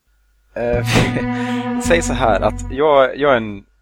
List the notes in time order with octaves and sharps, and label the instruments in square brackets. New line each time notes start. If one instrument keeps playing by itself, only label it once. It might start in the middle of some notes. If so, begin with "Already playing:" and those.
[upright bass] A#2 [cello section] B3
[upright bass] F#1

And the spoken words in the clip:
Eh, Säg så här att jag, jag är en